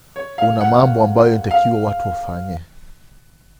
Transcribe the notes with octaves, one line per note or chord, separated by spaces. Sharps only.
C#5
F5
F#5
F5